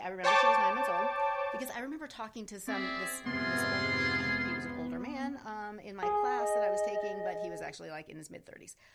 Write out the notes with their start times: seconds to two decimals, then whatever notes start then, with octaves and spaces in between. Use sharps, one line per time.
0.24 C5 C#5 G5 A5 D6
2.67 C4 G#4 D5 E5
3.26 F2 G#2 C3 B3 F4 G#4 C6
6.03 G#4
6.39 D#5